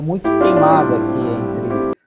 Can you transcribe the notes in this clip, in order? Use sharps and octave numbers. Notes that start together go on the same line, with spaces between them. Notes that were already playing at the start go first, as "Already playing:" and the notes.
A2 E4 G4
C4 D4 F4
A2 D4
G3 D4 F4
A2
C4
A2
G3
A2
C4 E4 G4